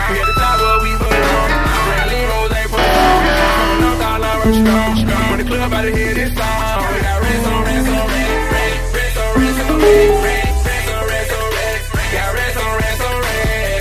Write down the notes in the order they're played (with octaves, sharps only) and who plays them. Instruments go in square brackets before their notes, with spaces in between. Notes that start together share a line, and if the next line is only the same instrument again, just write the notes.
[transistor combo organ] E6
[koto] E3 B3 C#4 D4 G#4 A4
D3 A5 A#5
D4 D#4 F4
B2 D#3 G5 A5
F#5
[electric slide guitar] D4 E4 F#4 D5 E5
E4 D5
[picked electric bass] A3
G1
[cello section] G#2 A#3
C4
D#4 A4 C5
[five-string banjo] C4
D#4
G#4
G4
C5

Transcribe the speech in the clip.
We at the top where we belong. Bradley Rose ain't for strong. Throwing up dollar, I'm strong. When the club out of here this song. We got racks on racks on racks.